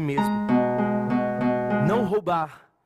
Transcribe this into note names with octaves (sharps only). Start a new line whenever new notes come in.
G#3 A#5
B2
G#3
B2
B2
G#3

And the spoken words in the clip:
mesmo. Não roubar